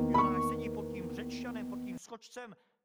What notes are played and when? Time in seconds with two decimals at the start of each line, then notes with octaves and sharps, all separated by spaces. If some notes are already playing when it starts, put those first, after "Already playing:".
Already playing: E2 D#3 A#3
0.14 B5
0.18 C#6